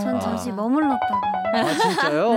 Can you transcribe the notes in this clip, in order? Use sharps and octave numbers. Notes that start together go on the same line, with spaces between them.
E5
G#5
F#5
F#5
B5
G#5
F#5
E5
F#5